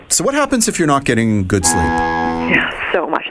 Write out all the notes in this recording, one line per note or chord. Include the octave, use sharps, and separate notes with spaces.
E2 B3 G#5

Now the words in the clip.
So what happens if you're not getting good sleep? Yeah, so much.